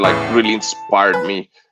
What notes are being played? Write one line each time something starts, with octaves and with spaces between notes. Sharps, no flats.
E2 A2 C#3 E3
A5
B4 G#5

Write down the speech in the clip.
like really inspired me.